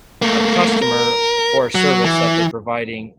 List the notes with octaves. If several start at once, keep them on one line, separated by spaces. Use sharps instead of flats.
A3 A#3
A#4
F#3
E3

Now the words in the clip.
a customer for a service that they're providing.